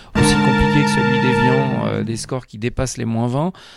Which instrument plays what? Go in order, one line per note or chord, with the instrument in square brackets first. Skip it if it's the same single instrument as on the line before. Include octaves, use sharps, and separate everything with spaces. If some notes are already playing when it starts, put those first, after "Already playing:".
[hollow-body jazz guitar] G#2 D3 [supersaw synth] A#4 A5